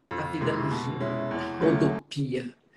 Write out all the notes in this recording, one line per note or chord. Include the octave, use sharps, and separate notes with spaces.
F2
C3 E3 G#3
B2
G#3 C#4 E4
E2
C#3 F#3 A3 C#4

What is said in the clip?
a vida não gira, ela rodopia.